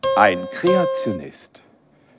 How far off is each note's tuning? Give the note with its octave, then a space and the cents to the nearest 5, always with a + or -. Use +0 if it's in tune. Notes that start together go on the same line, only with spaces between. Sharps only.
C5 +40
C5 +25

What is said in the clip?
ein Kreationist.